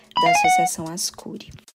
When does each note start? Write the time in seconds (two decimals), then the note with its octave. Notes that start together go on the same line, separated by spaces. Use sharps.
0.17 B5
0.26 F5
0.35 G#5
0.44 F#5